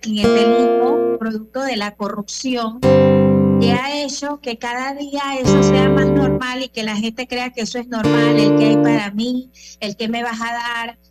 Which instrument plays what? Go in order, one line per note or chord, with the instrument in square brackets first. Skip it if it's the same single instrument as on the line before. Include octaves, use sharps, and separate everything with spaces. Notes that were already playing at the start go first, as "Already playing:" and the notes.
[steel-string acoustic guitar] C3 A#3 F4
G2 D3 G3 C4
D2 D3 G3
D3 A#3 D4 F4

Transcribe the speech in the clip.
clientelismo, producto de la corrupción, que ha hecho que cada día eso sea más normal y que la gente crea que eso es normal, el que hay para mí, el que me vas a dar